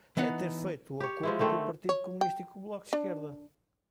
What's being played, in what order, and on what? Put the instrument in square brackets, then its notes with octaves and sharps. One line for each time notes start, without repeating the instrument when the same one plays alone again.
[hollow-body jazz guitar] E3 B3 D#4 F#5
[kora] G4 C#5
F3 G#3 E4
D3 D#3 A3 C4
[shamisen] C#5
G5
D4